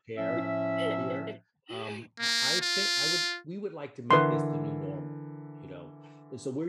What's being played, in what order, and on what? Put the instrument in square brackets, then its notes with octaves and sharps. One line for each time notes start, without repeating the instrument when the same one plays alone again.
[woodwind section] A2 F3 C#4 E5
[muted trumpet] A#3
F4
[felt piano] D3 E3 A#4 [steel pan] B4 C6